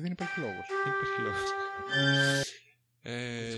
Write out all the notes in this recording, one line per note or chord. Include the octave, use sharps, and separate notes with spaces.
G5
G4
C#3 G6 A6